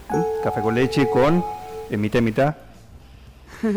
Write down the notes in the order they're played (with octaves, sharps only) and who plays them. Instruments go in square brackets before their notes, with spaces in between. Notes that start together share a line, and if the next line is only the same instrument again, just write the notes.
[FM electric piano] A4 F#5 G#5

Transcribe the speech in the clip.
¿Mm? Café con leche con mitad y mitad